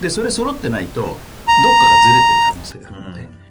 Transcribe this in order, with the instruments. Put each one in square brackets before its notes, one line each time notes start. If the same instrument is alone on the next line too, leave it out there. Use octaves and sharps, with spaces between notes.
[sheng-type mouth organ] A#5